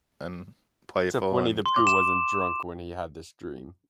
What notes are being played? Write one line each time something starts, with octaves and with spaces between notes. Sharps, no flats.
C6
D6
E7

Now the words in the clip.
and playful. Except Winnie the Pooh wasn't drunk when he had this dream.